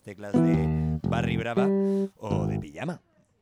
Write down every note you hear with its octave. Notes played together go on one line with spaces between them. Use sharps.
E3 F3 B3
D#2
F1
G3
G#1